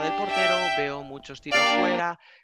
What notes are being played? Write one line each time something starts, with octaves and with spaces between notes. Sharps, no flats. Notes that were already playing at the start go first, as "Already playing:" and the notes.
Already playing: D4 G4
E5 G5
A#3 D4 G4 D5 F5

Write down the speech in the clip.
del portero, veo muchos tiros fuera,